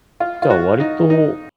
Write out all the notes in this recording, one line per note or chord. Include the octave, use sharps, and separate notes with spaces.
F4
F4
F#4
D#4
D#4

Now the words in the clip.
じゃあ割と、